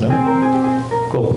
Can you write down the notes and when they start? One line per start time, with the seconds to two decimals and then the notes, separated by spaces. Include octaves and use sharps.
0.10 C4 G#4
0.27 A#4
0.42 G#4
0.54 G4
0.64 G#4
0.91 A#4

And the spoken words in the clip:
No? Cool.